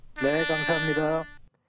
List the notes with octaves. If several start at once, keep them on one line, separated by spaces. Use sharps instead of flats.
D4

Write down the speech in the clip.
네, 감사합니다.